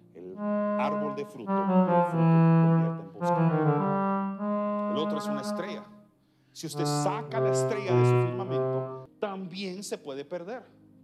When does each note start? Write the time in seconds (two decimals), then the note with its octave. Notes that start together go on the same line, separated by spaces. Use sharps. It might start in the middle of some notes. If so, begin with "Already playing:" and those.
0.32 G#3
1.47 G3
1.67 F#3
1.86 F3
2.06 E3
3.21 F3
3.35 E3
3.50 D#3
3.64 D3
3.79 G3
4.37 G#3
6.68 D3
7.26 C3
7.85 B2
8.42 C3